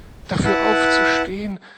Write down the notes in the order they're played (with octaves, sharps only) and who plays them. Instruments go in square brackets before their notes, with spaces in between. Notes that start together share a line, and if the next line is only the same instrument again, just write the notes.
[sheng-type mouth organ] E4 B4 F#5 A5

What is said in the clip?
dafür aufzustehen,